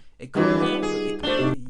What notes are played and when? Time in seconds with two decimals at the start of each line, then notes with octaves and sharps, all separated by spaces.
0.35 F#2 E3 G3 D#4 F4
0.61 B3
0.83 G#4
1.23 A3 D4 C5 G7
1.39 C3 D#4